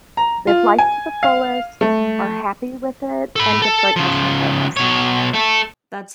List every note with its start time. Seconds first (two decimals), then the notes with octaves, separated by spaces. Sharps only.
0.17 A#5
0.47 F4
0.79 G#5
1.23 F5
1.81 A3
3.36 A4 B5
3.62 A4
3.96 C#3 F3
4.77 B2 C#5
5.34 A3 A4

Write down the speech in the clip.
live life to the fullest, mm-hmm. are happy with it, and give great customer service. That's